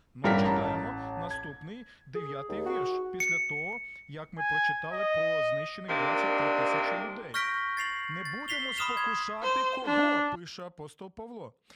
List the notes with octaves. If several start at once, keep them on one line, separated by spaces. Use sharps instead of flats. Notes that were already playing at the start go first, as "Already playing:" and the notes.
A1 G2 G3 A#4 A#5 B6
A1 A5 A#5
G#6
G#4
D#2
F#4
C#7
G#5
D#5
C3 D#3 A#3 D4
C#6 F6 G6 A#6 B6 D7
A6 C7 F7 F#7
A6
B6 C7 F7 G7
B5 C6 D#6 F6 E7 F7
G#6
C5
D4